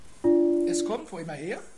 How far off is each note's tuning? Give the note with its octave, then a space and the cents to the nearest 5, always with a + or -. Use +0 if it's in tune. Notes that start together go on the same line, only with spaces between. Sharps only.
D4 +0 F4 -20 D5 -5